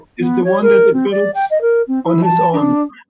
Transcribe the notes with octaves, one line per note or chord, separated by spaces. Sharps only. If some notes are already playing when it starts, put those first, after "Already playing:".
B3
C#5
A#4
C4
D5
G5
D#5
A#4
C4
E4
A5
D4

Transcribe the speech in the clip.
is the one that it builds on his own.